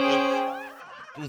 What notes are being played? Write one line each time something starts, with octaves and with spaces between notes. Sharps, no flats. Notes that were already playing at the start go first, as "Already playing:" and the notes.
Already playing: C#4 G#4 C5 G5